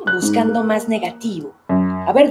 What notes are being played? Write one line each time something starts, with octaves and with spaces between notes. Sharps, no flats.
F#6
G#2
A#3
F#2